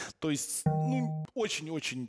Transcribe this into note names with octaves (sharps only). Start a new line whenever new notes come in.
D#3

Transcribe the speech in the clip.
То есть, ну, очень-очень